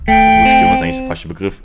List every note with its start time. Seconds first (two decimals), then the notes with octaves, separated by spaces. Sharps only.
0.08 A3 G5
0.45 C4